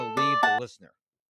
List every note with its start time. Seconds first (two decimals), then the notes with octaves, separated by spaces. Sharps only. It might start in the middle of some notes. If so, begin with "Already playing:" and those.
Already playing: A4
0.17 D5
0.43 F#5 A5